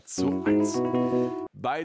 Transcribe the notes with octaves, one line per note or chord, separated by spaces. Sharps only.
F#2 F#4
E4
G#2 D#4
E4
B2 F#4
E4
B2 F#4
B2